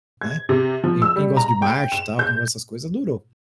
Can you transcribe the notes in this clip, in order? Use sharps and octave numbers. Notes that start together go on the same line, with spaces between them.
G#6
C3
F3
E6
G3
A#5
G5
E7
G6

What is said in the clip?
né? Quem, quem gosta de Marte tal, quem gosta dessas coisas, adorou.